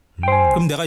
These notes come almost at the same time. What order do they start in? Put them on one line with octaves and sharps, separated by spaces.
G5 C5 G#5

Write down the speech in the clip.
음. 그럼 내가